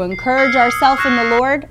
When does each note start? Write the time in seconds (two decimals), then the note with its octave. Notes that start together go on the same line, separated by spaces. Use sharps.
0.11 C7
0.37 E6 F6 G#6 C7 C#7
0.61 D#6
0.98 C#6 F6 F#6 G#6 A#6 E7
1.17 D#6 F#6